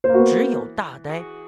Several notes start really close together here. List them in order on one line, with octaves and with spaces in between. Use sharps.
C5 A#3 F#4 B3